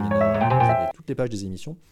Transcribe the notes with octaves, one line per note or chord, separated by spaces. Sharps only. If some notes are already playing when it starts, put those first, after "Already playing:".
Already playing: G#2
C#5
E5
G#2
A#2 G5
C3 G#5
A#2 G5
E5